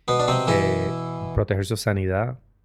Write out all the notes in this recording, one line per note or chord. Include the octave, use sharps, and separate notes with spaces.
B2 B3
D4
C3 C4
E3 E4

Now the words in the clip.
eh, proteger su sanidad